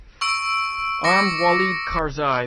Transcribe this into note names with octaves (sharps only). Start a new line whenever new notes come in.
C#6 E6 D7
D6 A#6 C#7